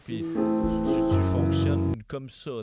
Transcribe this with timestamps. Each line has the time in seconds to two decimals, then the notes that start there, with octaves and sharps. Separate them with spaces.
0.09 E3
0.35 A3 C4 E4 G#4
0.60 E3
0.85 A3 C4 E4 G#4
1.11 F#2
1.36 C#3 E3
1.61 F#2